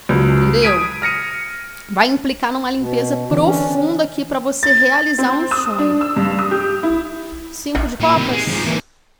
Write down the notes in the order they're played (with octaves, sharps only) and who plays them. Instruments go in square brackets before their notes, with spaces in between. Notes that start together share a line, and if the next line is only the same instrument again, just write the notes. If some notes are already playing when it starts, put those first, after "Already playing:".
[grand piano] C#2 F#3
D#6 G#6 B6 D7 D#7
F6 A#6 C#7 D#7
[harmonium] B2
[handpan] D3 E3 C4
[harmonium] C#4 [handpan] D4
[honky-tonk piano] A6
C4
D#6
D4
E6
G2
D#6
G4
E4
[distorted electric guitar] A#2
C3 D#3
G#3
G#2 F3
A#2 E3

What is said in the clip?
entendeu? Vai implicar numa limpeza profunda aqui para você realizar um sonho. Cinco de copas,